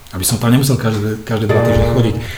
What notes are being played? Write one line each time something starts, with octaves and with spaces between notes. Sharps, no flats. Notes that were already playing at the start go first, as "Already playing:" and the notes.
A#2 G#4 A4 D5